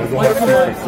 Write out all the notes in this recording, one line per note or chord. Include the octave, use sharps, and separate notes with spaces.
C5
A4
C#5
F5
C5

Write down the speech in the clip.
Mais um Pode fumar. racista.